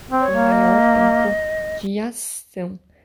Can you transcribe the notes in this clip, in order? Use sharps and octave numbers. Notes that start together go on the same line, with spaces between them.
C4
C#5
A#3
D#5